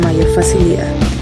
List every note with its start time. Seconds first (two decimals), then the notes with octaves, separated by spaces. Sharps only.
0.12 A4
0.67 D4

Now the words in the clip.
mayor facilidad.